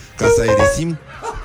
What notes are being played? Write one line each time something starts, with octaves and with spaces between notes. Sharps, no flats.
A#4
C5
C#5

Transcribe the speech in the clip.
ca să aerisim?